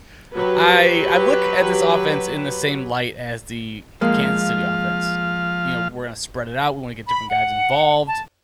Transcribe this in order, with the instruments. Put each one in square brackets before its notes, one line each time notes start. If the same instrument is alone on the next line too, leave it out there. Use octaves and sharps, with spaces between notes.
[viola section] F#3 G4 B4
[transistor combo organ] F3 F5 [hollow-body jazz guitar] G#3 A#3
[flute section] B5
F#5
A5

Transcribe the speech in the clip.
I I look at this offense in the same light as the Kansas City offense. You know, we're gonna spread it out. We want to get different guys involved,